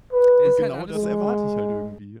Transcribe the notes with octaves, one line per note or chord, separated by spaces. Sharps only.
B4
G#3